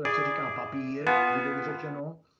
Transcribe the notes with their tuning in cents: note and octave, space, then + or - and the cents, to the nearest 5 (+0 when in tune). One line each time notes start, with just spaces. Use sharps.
E4 +0 G#4 -10 D5 +0
B3 +0 F4 +0 G#5 +45